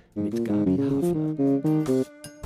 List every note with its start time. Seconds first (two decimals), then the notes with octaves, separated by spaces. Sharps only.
0.16 G#2
0.33 A#2
0.49 G#2
0.66 F#2
0.78 C#3
0.90 C#3
1.02 F3
1.14 D#3
1.39 C#3
1.64 D#3
1.88 C3